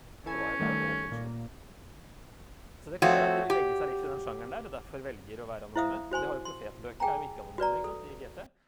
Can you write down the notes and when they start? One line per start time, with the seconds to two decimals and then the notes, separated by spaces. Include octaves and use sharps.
0.26 E3 C#4 A4 G#5
0.60 D#3 G3 A3
1.12 A#2
3.02 F3 A3 C4 F#4 C#5
3.50 G4
5.76 E4 C5 E5 F5 D#6
6.11 F#4 C5 G#5 C6
6.45 C6
7.00 G#4 G5 G#5 A#5
7.58 F#4 B4 D5 A#5
7.84 A4